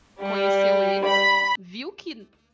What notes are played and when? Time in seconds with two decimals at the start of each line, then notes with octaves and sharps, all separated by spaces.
0.21 G3
1.06 B5